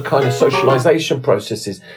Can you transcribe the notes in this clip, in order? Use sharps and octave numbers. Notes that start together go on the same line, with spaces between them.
G#4 B4 D#5 F5
C4
F#3 G4 G#4 A#5
D#3 F4